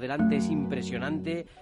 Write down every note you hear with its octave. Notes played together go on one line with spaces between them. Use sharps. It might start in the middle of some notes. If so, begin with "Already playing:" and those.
F#2 A3